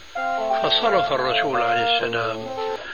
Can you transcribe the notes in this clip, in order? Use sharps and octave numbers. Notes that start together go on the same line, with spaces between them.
C4 F5
A3
G5
D2
A2 F5
A3
F5
A2
A#2 F5
A#3
A#2
A2
C4
A4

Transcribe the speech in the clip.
فصرف الرسول عليه السلام